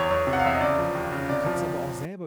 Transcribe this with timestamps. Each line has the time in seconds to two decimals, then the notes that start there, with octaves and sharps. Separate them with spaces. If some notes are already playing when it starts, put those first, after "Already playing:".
Already playing: E2 C#5
0.11 E2
0.27 C3
0.33 F#5
0.39 F5
0.44 E2 E5
0.54 D#5
0.61 C#3 D5
0.79 F3
0.95 D#2
1.12 C#3
1.29 C3 D5
1.46 F3